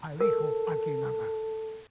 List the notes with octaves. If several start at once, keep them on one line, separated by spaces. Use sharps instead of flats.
A4 A#4